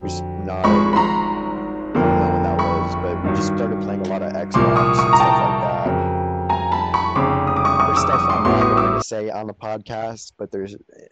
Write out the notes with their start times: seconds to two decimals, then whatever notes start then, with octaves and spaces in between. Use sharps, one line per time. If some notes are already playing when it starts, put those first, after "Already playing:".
Already playing: F2 D3 F#3
0.64 G#1 G#2 F3 G#3 B5 C#6
0.93 B5
0.96 A#5 C6
1.95 G1 F2 D3 F3 A#3
2.59 B5 C#6
3.24 G2 D#3 F#3
4.54 C2 A#2 F3 A#3 C6 D6
4.76 C#6 D#6
4.98 C#6 D#6
5.13 A#5
5.20 G5 A5
5.85 F2 C#3 F#3 A#3
6.49 G#5 A#5
6.72 A5 B5
6.94 B5 C#6
7.15 F1 F2 C#3 C6 D6
7.47 D#6
7.56 D6
7.65 C#6 D#6
7.80 C#6 D#6
7.96 D6 E6
8.13 C#6 D#6
8.29 C6 D6
8.45 A1 A2 F#3 B3 E4 C6 D6
8.61 C#6 D#6
8.77 D6 E6